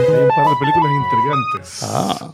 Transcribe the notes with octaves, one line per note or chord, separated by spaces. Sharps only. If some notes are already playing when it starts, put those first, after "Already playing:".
Already playing: B4
A5
B5
A5
B5
D#6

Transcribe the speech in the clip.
Hay un par de películas intrigantes Ah.